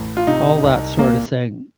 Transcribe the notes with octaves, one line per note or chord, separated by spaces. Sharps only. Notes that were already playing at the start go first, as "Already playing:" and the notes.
Already playing: A1 A2
F4
C3 D#4
C2
A#2 A#3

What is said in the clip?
all that sort of thing.